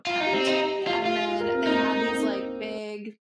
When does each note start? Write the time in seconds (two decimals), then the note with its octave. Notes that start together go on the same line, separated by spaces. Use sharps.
0.07 F4
0.20 D#4
0.26 G4
0.33 C4
0.47 D#4
0.87 F4
1.05 F4
1.28 F4
1.40 A#4
1.54 C4
1.67 A#3 D#4
1.80 C4
1.93 A#3
2.07 C4